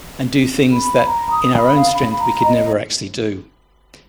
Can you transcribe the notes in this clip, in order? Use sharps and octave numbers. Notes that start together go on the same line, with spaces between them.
B5
A#5
D#6
B5
F5
B5
A#5
D#5